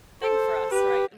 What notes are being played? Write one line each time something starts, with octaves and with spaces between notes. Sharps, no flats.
A4 C5
G4 B4